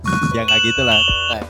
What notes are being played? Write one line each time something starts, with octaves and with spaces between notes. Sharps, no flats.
C#6 F#6
E7 F#7
F7 G7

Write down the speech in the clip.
ya nggak gitu lah. Eh.